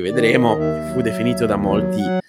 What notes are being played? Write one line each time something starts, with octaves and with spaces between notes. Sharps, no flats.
D#3 D5
D#5
D#2
E5
F#3
D#2
F#3
F#3 F#5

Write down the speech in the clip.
vedremo fu definito da molti